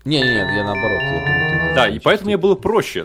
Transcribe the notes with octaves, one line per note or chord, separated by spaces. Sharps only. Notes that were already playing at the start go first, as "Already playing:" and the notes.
C#3
C3 A6
A6
D7
C#3 F7
D3
A6
D#3
A6
E3